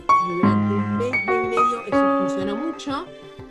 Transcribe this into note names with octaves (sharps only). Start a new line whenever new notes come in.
C#6
G#2
C#7
F#4
D#6
C#4